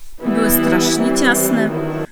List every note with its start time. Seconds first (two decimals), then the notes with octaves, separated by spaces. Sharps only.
0.22 E3 G3 B3 E4
0.95 E3 G3 C4
1.68 D#3 F#3 B3 D4 E4